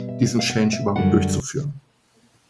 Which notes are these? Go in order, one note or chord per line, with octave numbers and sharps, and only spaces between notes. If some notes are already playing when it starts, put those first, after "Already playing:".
Already playing: B2 G3
E5
F5
F5
F#5
E5
F#2 D3 G3 F#5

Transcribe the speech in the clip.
diesen Change überhaupt durchzuführen.